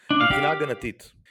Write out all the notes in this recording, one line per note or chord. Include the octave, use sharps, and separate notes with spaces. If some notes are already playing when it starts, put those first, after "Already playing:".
D4
F5
G4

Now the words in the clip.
מבחינה הגנתית